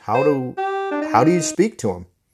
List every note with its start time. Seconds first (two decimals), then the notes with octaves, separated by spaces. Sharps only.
0.14 C5
0.58 G4
0.91 D4
1.01 D#4